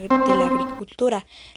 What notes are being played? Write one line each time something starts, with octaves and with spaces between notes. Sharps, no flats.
C4
C4